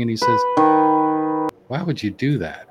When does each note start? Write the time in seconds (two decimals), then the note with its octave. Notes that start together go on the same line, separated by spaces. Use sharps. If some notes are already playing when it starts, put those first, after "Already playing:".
0.22 B4
0.57 D#3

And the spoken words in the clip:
And he says, why would you do that?